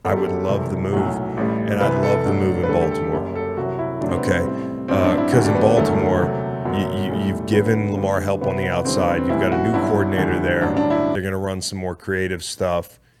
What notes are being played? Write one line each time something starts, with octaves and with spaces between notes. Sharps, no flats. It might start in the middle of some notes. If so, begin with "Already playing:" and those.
G1 F#2 F#3 A4
G4
A4
E1 E2 C3 G3
B1 A2 F#3
A1 A2 G3
C2 C3 E3 B4
A4
A1 G2 F#3
B4
D2 D3 G3 A4
G4
A4
F#1 F#2 F#3 G4
A4
C2 C3 F#3 F#4
E4
D2 C3 F#3 D4
C4
B3
C4
A1 A2 G3
A1 G2 F#3 C4
D4
E4
E1 D2 D3 G3 F#4
D4
B3
B3
E1 E2 D3 F#3 A3
D2 C3 F#3
G1 F#2 F#3
B1 A2 G3
D2 D3 F#3 B3
D2 D3 G3
C2 C3 F#3 B3
B3
E2 D3 G3 C4
B3
B3
C4
B1 A2 E3 G3 E4
F#4
G1 G2 F#3 E4
E2 D3 G3
A1 G2 D3 F#3 D4
D4
E4